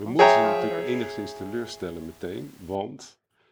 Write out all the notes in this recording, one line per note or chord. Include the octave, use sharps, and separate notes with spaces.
G#4 C#5 E5 G5 A#5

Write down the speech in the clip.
We onze moeten ze schouders. natuurlijk enigszins teleurstellen meteen, want